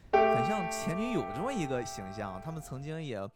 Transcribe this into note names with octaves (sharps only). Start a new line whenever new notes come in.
A3 G4